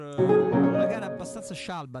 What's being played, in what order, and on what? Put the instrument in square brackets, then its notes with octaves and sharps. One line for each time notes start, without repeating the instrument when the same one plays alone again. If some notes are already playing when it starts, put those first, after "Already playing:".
[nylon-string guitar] D#2 C#3 F#3 C#4 F#4
G#4
G#4
E2 C#3 F#3 A#3 C#4 A#4
C#5
D#5